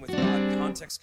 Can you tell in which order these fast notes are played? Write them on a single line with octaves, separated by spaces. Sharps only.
F#4 D4 C4 G3 G#4